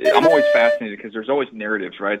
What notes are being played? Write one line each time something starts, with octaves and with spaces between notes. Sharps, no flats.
D#5
G#4
E4
D5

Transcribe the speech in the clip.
I'm always fascinated because there's always narratives, right?